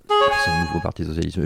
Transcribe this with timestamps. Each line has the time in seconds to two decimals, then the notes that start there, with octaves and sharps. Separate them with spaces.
0.10 G#4
0.21 C#5
0.32 G#5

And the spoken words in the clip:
ce nouveau parti socialiste.